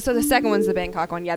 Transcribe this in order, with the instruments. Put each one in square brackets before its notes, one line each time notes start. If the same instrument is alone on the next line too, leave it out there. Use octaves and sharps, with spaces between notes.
[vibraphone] D4
D4
F4
A4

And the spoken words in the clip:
so the second one's the Bangkok one. Yeah,